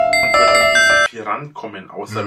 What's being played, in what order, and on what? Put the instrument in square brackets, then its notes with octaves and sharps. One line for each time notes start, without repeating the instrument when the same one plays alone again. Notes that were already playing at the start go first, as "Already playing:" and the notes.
Already playing: [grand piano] E5 F5
[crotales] C7
[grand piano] D5 [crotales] E6
[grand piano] E5
D5
[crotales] C7
[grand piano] E5
[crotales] G6
[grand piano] D5